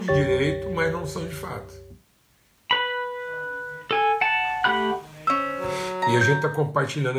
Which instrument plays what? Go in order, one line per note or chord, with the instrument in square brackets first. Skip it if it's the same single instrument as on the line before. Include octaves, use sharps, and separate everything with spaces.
[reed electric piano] C2 F#2 G4 C#5 A6
[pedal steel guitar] B4 B5
A4 G#5
F#5 A5
A3 G4 F#5 B5 F#6
[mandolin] C#4 C5 [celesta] E6
[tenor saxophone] F#3
[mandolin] A#5
[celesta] G6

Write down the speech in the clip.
de direito, mas não são de fato. E a gente está compartilhando